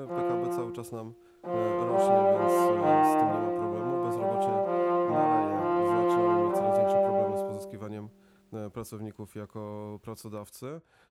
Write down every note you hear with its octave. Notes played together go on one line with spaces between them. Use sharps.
F3
F3
G3
F3
D#3
F3
F3
G3
F3
D#3
F3
G3